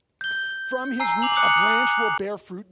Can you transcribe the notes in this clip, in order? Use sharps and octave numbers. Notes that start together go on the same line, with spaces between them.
G6 G7
G#5 A#5 E6 C7
D6 F7 F#7
D6 D#6 F#6 C#7